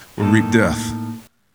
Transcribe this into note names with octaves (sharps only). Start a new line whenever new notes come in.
A2 A#3 D#4 A4